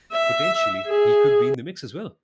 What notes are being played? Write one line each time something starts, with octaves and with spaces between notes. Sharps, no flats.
E5
G#4